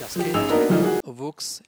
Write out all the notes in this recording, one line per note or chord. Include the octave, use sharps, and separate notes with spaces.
F3 G4
A1 D#4 G#4 E6 F7
A#3 B3 D4 D#4 F#4 A#4
E3 F3 G3 A3 D#4 F4
F#4 G#4